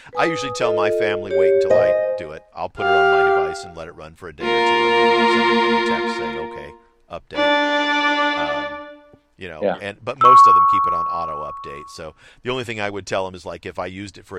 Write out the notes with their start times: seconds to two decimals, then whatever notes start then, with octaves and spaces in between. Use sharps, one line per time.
0.13 B4 G#5 D#6
0.60 F4 A4 D#5
1.31 G4 C#5
1.70 C5 D#5 G#5
2.79 G4 F5
4.42 A#3 F4 A#4
7.36 D4 D5
10.21 C#6 E6